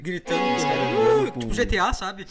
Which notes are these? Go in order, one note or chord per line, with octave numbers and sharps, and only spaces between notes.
B3 C#4 G#4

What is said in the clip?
Gritando, correndo. cara andando "Ah", com- Tipo GTA, sabe?